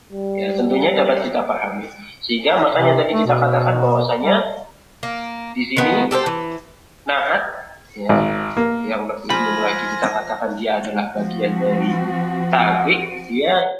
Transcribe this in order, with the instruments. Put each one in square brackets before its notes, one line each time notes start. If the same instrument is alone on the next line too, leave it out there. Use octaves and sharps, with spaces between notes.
[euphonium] G3
[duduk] C3
A3
B2
G3
[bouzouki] A#3
D#3 F3 B3
G4 A4 A#4 C5
E3
[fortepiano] G#1
A#3
[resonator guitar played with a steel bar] F3 [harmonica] F4 G#5 [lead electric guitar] B5 [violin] A#6
[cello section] F3 C4 F#4